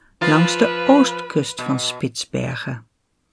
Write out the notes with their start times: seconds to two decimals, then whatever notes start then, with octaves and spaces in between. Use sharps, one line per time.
0.21 F3 F4 B4
1.59 B2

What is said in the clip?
langs de oostkust van Spitsbergen.